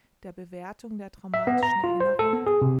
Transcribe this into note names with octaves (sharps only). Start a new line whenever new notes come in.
E5
B3
A#5
F4
C5
A4
B3
G#4
C3